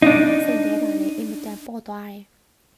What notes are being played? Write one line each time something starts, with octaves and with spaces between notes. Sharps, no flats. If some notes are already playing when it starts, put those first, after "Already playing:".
D4 D#4